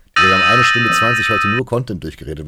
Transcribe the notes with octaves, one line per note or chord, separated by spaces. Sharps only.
D#6 E6 G6 A6 A#6 D#7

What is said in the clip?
Wir haben eine Stunde 20 heute nur Content durchgeredet.